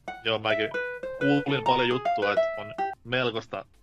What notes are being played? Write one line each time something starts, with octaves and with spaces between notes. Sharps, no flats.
F#5
E5
B4
C5
B4
A4
A#5
G#4
F5
B4
E5
G4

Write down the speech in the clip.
Joo, mäkin kuulin paljon juttua, että on melkoista